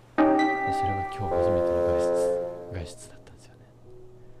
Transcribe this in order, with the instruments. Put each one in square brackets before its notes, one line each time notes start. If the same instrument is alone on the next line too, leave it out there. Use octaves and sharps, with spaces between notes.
[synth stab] C#4 D#4 [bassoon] G4
[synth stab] B6
[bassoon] F2